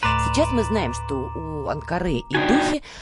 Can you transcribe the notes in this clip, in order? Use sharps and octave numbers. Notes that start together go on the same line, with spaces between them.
D2 A2 B4 D5 A#5 C6 D6 E7
D4 D#4 F#4 G5 G#5